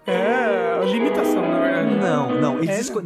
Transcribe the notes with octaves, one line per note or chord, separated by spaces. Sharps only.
B4
A#2 A#3 G4 A#4
B4
A#4
B2 G3 B3 E4 G#4
D#4 G4
C#4 E4
C#4
B2 A#3 B3
B3
B3 D#4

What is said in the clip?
É limitação, na verdade. Não, não. Eles, É, esco- né?